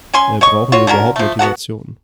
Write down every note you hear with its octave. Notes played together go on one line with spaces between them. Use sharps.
C#4 G#5 C6
C#5 D#5 C#6
F4 F#4 C#5
D3 C#4 F#4 A#4
F3 A3
B3 F#4 A4 F#5